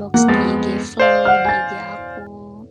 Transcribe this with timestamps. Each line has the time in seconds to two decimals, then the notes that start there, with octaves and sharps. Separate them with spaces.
0.14 A#3 F#5
0.28 F2 G#3 B3 A6
1.00 C5 D5 F5
1.25 F#5 F6
1.45 G#5 A6